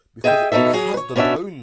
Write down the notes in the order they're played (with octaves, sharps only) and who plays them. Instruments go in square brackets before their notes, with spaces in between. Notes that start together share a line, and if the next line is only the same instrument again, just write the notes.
[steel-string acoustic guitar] G#4 D#5 E5 F#5 G5
B2 D#3 D#4 A4 E5
F#3 G#4
B4 C#5
B2 C#4 D4 F#4 E5